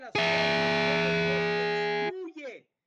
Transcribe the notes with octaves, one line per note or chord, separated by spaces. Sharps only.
G#4 E5